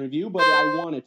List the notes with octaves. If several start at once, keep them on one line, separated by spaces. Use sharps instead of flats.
C5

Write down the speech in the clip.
review, but I wanted